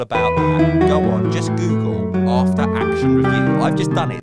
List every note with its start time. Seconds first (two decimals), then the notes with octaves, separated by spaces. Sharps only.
0.14 E2 B4
0.37 D#3 B4
0.58 E2 E4
0.81 F#3 F#4
1.03 A2
1.25 E3
1.47 A2
1.69 A3
1.92 F#2
2.14 F#3
2.35 F#2
2.58 A3
2.80 E2 G4
3.02 C3
3.24 G3 G4
3.46 D#3
3.68 C2
3.91 B2